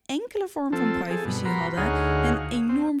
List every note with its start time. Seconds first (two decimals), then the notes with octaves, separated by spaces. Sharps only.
0.72 F3 C4 A4
1.10 G#4 A4
1.25 G2 B2
1.45 F#4 A#4 B5 C6
1.77 D2 D#4 G#4 C#5 F5 F#5
2.69 C4